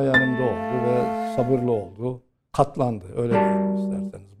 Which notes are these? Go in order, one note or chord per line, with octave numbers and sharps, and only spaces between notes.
A3 A6
F5
G3 F#4 A#4 D5 G5 A5